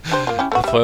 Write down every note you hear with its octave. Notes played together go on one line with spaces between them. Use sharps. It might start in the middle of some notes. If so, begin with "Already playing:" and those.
D4 G4 C5
A#3 F4
C#4 E4 G4
A3 B3 F#4
G3 E5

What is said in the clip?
jeg får